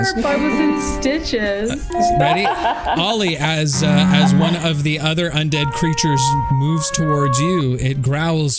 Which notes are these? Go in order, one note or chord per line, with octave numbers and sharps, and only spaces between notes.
G3 C4 G4
D4
F4 F5
F#2 F#3
A#4
C#5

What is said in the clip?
was. I was in stitches. Ready? Ollie, as uh, as one of the other undead creatures moves towards you, it growls